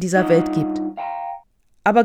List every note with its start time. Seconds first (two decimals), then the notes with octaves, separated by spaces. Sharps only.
0.15 G2 D#4 F4 C#5 D#5 F#5
0.97 F5 G5 A#5